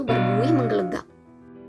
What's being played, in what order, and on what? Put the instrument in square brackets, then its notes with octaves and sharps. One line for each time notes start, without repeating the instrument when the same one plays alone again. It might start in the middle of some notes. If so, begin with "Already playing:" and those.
[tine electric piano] B2 [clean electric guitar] D4 F#4 F5